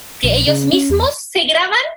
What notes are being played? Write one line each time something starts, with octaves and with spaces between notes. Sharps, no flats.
A#1
C#3
C#4
E2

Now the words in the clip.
que ellos mismos se graban